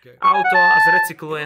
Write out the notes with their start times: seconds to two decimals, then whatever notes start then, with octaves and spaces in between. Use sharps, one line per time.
0.24 C#6
0.34 G#5
0.44 F#5
0.54 A5